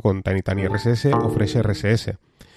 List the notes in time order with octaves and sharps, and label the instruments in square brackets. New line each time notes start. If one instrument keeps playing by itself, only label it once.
[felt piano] G2 G4
A5 A6
[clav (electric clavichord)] A#2 [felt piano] D#3 F#4 A4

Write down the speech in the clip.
con TinyTiny RSS o Fresh RSS.